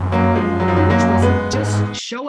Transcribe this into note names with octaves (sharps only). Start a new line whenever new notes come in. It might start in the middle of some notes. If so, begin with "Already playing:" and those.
Already playing: F#2
F#3 A#3
F3 G#3
F#3
F3
D#3 F#3
F#3 A#3
G#3 B3
G#2